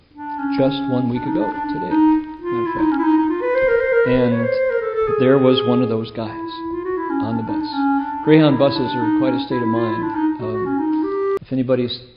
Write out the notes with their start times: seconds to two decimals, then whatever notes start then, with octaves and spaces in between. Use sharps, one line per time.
0.13 D4
0.39 C#4
1.13 D4
1.26 D#4
1.39 D4
1.52 D4
1.65 D4
1.90 D#4
2.41 F4
2.66 E4
2.78 D#4
2.91 C#4
2.99 E4
3.04 D#4
3.17 D#4
3.29 F4
3.42 B4
3.55 C5
3.68 A#4
3.80 C5
3.93 A#4
4.06 B4
4.18 B4
4.32 C#5
4.43 C5
4.56 C5
4.70 A#4
4.81 A4
4.94 A4
5.08 G#4
6.21 E4
6.47 E4
6.73 F4
6.85 F#4
6.97 E4
7.10 C#4
7.23 D4
7.30 C#4
7.36 D4
7.48 D#4
7.60 D4
7.73 C#4
7.99 D4
8.24 D#4
8.49 E4
8.75 D4
9.00 D#4
9.26 C#4
9.51 E4
9.63 E4
9.76 F4
9.89 E4
10.02 D4
10.15 D#4
10.40 F#4
10.52 F#4
10.65 C#4
10.78 D#4
11.03 G4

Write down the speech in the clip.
just one week ago today, matter of fact. And there was one of those guys on the bus. Greyhound buses are quite a state of mind. Um, if anybody's